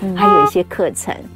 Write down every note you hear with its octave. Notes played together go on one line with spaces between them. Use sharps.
G#4